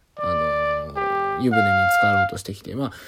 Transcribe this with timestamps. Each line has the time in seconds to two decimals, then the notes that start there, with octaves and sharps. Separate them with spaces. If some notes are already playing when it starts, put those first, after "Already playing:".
0.19 D5
0.96 G4
1.53 F5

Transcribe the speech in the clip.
あのー、湯船に浸かろうとしてきて、まあ、